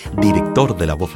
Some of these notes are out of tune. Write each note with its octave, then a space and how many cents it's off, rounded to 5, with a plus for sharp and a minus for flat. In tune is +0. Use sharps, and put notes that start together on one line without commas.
E3 +0 G#3 -45 D#4 +0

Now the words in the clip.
director de La Voz